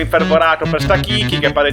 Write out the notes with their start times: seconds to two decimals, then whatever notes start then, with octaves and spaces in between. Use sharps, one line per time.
0.20 F#3
0.65 E3
0.80 C#3
0.94 C#3
1.10 B2
1.21 B2
1.32 D3
1.44 D3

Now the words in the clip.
infervorato per sta Kiki che pare